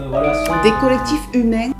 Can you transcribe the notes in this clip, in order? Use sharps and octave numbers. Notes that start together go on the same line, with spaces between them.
D5 E5 D#6
D#4 D7
G#5 C6 D#6 F#6 A6